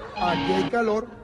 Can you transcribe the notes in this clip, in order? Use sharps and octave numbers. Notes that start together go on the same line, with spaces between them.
G#5
E2 D#3 A#3 C#4 A#5
A#5
G#5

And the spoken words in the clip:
aquí hay calor,